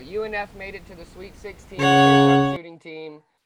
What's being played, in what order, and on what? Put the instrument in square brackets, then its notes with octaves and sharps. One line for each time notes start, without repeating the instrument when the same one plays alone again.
[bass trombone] C#3 [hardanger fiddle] C#5 F#5